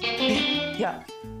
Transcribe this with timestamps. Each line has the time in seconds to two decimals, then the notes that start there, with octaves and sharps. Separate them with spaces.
0.03 A#3
0.20 C4
0.36 D4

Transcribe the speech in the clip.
いや